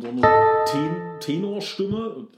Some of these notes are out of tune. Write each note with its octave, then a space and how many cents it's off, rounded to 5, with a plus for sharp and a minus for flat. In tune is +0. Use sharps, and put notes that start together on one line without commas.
A4 +0 D#5 +0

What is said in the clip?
so eine Ten Tenorstimme,